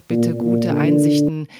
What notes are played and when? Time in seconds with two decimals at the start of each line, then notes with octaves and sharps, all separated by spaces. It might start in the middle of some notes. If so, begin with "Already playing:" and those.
0.10 A#2
0.40 A#2
0.70 D3